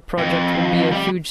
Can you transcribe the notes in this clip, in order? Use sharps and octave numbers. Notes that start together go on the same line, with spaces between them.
F2
G3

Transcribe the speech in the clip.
project would be a huge